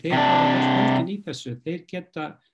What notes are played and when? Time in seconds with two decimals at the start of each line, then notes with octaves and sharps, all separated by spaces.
0.13 C3 D4